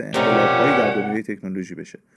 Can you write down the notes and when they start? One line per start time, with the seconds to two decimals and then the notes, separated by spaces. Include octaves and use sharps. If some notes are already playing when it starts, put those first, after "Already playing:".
0.14 C3 F3 C#4 D#4 G4 A#4 D5 F#5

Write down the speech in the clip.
انقلاب هایی در دنیای تکنولوژی بشه.